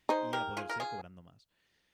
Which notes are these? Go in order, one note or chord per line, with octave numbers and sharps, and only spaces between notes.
D#4 G#4 C5
G4 A#4
F4 G#4
A#4
F4 G#4